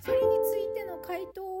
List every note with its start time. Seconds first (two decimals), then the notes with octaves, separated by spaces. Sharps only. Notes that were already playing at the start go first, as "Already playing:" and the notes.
0.08 C5
0.22 A4